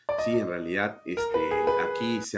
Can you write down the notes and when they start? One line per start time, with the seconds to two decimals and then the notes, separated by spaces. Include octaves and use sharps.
0.09 D5
0.18 D#5
1.17 A#4
1.34 B4
1.51 G#4
1.67 B4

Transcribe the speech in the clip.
Sí, en realidad este, aquí se